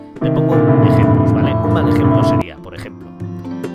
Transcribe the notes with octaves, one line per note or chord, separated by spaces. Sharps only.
C3 D#3
C3 D#3
A#2 D3
A2 C3
F2 A2
G2
G2
G2
F2 A2
G2 A#2
A#2 D3
A2 C3
A2